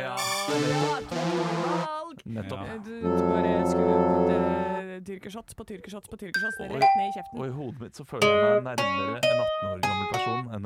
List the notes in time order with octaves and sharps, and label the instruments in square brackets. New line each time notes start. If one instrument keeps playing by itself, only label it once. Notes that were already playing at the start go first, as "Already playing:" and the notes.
[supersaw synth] C#6 D6 A6 D7
D3 A4
E3 F3
[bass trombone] F2 [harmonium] F#3 A4
[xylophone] G6
E5 G5
[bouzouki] G#3
C#4
D#5
G#4
F#4